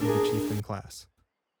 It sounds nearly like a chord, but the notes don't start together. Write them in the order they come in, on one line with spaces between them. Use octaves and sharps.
D4 A#4 G#4